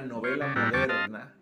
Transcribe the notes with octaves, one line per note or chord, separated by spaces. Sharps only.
F4 C5 C#5
C#3 D4
A2 G3 A#3 E4 F#4
F2 D3 G3 A5 C#6 D6
D#5 F5 A5 C6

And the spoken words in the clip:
novela moderna